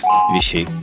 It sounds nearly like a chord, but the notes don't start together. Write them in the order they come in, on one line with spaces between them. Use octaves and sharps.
F#5 G#5 C6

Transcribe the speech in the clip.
вещей.